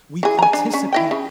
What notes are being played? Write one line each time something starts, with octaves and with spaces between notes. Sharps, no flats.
E3 G#4
G#5 A#5
D4
C#4
E4 D#5 G5
C#3